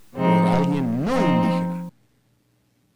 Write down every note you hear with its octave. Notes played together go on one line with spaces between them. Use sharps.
C3 F3 G#3 C4 D#4
F3 C4 D#4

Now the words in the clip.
por alguien no indígena.